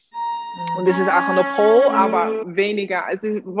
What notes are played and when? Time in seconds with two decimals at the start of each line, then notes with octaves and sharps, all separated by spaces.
0.14 A#5
0.86 C#4
1.91 A3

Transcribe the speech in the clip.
Mhm. Und es ist auch der Pole, aber weniger, es ist,